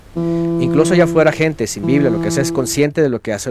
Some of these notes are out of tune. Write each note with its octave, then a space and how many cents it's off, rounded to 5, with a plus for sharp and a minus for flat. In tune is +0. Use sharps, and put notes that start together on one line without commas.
E3 +35
E3 +20